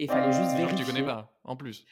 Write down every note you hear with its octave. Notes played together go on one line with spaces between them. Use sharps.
C4 D5 D#5 F5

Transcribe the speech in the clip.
Il fallait juste vérifier. Gens que tu connais pas, en plus.